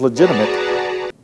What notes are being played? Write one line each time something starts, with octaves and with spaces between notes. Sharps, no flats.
F#4 G#4 B4 D5 A5 A#5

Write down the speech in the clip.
legitimate